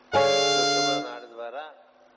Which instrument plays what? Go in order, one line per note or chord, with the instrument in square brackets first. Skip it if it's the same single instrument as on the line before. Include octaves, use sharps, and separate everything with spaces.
[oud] D3 G#4 C#5 [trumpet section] F5